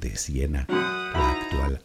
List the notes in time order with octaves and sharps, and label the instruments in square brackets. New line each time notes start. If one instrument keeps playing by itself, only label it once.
[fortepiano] F#2 F#3 [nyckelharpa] F#5 D#6
[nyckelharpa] D#4 A#5 [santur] E4 C5 [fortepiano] F#4 B5